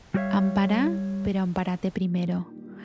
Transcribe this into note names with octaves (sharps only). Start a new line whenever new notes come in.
G3 F#4 G4 C#5 E5 F5